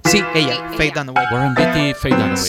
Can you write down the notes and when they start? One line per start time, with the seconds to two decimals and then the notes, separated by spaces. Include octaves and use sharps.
0.05 E3 F4 B6 E7
1.16 F#5 G#5 E6 F6 G6 C#7
1.56 F3 B3 E5 A6
1.80 D5
2.11 F#3 B3 C4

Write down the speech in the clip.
Sí, ella, Sí, Faye ella. Dunaway. Warren Beatty y Faye Dunaway.